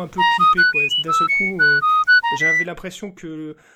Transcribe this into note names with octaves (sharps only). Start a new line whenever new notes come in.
A#5
D#6
F#6
D#7
F#7
E6
C#7
F#6
D#6
F#6
A#5
B6